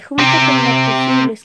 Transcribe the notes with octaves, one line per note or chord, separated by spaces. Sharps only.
C3 C4